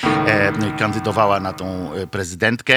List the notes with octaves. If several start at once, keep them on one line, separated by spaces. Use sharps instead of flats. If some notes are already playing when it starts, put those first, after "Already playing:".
C#2 A2 D#3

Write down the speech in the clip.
e, kandydowała na tą e, prezydentkę.